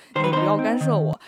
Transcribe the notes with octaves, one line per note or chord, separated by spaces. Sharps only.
D#3 C5
B4
D#4 C5
C4
D#3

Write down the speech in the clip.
你不要干涉我。